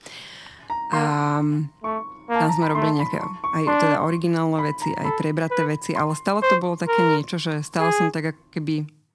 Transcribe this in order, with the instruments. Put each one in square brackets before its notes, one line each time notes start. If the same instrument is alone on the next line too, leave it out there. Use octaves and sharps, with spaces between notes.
[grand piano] A#5
[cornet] A#3 [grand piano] C6
[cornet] A3 [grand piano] C#6
[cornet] A#3
[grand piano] A5
A#5
B5
[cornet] A3 [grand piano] C6
[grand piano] B5
C#6
C#6
[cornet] D4 [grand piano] C6
[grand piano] B5
A#5
[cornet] A4 [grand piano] B5
[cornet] B4
[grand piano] C6
[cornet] C5 [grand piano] C#6
[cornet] A#4
G#4